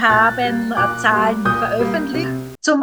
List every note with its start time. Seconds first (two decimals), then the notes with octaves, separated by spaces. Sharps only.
0.09 A#2 F#6 A6
0.44 G3 A#3
0.77 A#2 D6 F#6
1.11 G3 A#3
1.45 A#2 D#6 G6
1.79 G3 A#3
2.13 C3